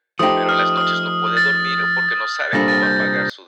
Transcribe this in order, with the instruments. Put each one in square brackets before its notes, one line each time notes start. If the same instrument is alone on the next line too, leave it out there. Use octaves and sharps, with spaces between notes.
[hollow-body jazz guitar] F3 A3 D#4 G4 [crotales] D#6
[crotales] F6
D#6
A6
[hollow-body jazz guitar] C2 A#2 G3 D4 A4 [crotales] A#6
[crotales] A6
G6
A6